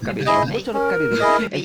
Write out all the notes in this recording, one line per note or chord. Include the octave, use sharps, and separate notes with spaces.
E4 G#4 D#5
C#4 A#4
E4 G#4 D#5